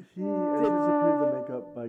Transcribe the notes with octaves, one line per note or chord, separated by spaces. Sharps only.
D4